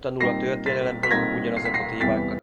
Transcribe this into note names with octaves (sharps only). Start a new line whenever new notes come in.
A#2 G3 C4 D#4 A#6 C7
A6 B6
B6
A#2 G3 C4 D#4 G#6 A#6
C7
B6
A#6 C7
E2 C3 E3 G3 A6 B6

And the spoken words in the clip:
tanul a történelemből, akkor ugyanazokat a hívákat